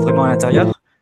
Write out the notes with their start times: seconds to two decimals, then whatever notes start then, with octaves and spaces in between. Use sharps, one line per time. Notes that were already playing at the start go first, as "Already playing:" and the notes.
Already playing: A2 E3 A#4
0.09 C5
0.30 C5
0.52 A2 F3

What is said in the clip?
vraiment à l'intérieur,